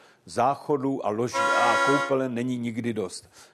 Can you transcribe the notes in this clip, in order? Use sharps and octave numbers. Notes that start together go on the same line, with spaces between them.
C#4 F4 B4